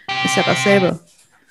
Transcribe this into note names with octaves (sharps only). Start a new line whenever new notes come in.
C3 G4